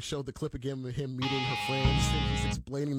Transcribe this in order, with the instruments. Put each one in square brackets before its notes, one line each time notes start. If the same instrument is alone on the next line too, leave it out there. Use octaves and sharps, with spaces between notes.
[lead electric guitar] G#2 G#4
[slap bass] B1 D#3